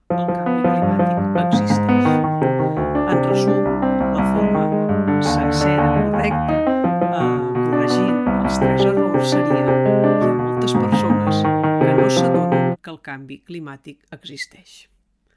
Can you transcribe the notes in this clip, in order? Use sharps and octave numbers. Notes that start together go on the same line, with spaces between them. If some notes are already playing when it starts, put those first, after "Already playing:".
F3
F3
B3
F3
G2
F3
G2
F3
G#2
G#2
B3
D#3
D#3
C3
D#3
D2
D4
C3
G3
D4
C2
C4
C2
C2
G#3
D#3
G#3
G2
D3
D#2
D3
D3
D#2
G#3
D#2
D#2
D#4
C4
F3
F3
B2
B2
B2
D4
B3
B3
C2
C2
C3
G3
D4
C3
D4
C3
C3
G#3
D4
B2
B2
B2
G#2
G#2
G#2
D#3
D#3
D#3
C3
C3
F3
F3
C3